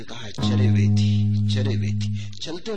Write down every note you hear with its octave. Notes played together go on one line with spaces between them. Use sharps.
C#2 G#2